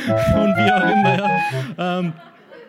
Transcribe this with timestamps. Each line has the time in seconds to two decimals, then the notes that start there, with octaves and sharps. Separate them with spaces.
0.08 A2 E5
0.32 F3 G#3 C#4 E4
0.55 A2 F5
0.68 F#5
0.79 F3 G#3 C#4 E4 F#5
0.92 G5
1.03 C3 G#5
1.24 D#3 F#3 G#5
1.51 C3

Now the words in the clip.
Und wie auch immer. Ja. Ähm,